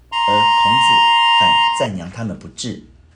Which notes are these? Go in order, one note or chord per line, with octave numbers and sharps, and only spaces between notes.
A#5 C6